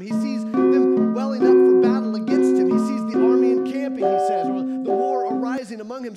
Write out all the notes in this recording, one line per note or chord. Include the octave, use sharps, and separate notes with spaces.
A3
C4 F#4
A3
C4 F#4
A3
C4 F#4
A3
C4 F#4
C4
G4 D5 F#5
C4
G4 D5 F#5
C4